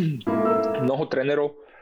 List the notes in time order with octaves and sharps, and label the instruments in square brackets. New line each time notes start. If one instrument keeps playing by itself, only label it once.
[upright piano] G#2 A#3 [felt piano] E4 A4
[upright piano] A#4 E6